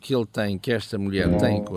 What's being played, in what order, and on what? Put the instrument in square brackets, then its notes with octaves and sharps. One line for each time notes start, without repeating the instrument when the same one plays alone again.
[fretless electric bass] G2
F2
G#2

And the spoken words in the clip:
que ele tem, que esta mulher tem com